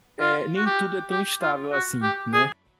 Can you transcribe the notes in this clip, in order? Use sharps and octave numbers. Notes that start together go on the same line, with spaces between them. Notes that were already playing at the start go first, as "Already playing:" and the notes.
F4
F#4
G4
G4
F4
F#4
G4
G#4